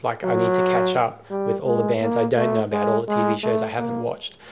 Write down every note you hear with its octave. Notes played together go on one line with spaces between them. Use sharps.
F#3
G3
G#3
A#3
A3
G#3
G#3
A3
A#3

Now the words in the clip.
Like I need to catch up with all the bands I don't know about, all the TV shows I haven't watched.